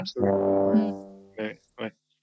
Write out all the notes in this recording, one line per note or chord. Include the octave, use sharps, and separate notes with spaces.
G2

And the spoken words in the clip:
Absolument. Ouais. Mm. Ouais, ouais.